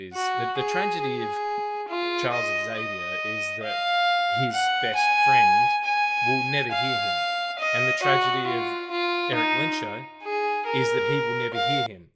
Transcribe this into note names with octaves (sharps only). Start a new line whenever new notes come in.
F#4
G#4
G#4
F4
D#5
D#5
F5
F#5
G#5
G#5
F5
D#5
F#4
F4
F4
D#4
G#4
A#4
F5